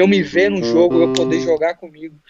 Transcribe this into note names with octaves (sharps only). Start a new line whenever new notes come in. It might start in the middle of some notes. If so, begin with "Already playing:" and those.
G2
G2
A#2
C3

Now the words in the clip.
Eu me ver no jogo, eu poder jogar comigo.